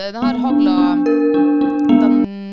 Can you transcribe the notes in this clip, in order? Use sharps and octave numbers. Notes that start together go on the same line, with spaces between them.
B3
D4
D4
A#4
D4
D4
B3